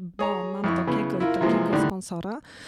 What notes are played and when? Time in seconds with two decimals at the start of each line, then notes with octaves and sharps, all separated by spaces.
0.19 G#4 C#5 A#5
0.64 F2 E4 C#6
0.87 C#3 B3 E4
1.20 E4 F4 A#4
1.41 C3 E3 F3 G#3 A#3
1.73 A2 D3 D#3 G3